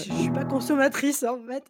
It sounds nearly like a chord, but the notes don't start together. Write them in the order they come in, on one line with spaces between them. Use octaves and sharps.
E2 E3 B2